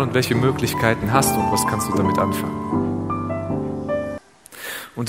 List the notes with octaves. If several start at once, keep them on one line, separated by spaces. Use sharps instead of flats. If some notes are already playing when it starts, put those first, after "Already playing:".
Already playing: G1 G2 E3
E2 D3 F#3
B5
E2 C3 E3 A3 D4 G5
G5
A5
B5
C6
D6
G2 D3 F#3 A3 D4 C6
B5
C6
G1 G2 E3 B3
D6
E5
D2 D3 G3 C4
D5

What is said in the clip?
und welche Möglichkeiten hast du und was kannst du damit anfangen. Und